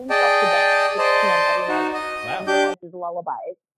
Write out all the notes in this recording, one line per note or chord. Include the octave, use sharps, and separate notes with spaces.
G#4 D5 D#5 G5 A5
C5 D5 D#5 A5
D#4 F#4
D#5
D4 G4 D6 G6